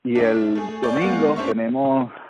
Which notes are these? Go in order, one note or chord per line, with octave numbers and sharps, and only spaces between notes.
D4 E5
A3 G#4
D5 G#5 C#6 G6 A6
G#3 A#3 B3 F5 F#5
C#4 D4 C5 E5 C#6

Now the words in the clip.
Y el domingo tenemos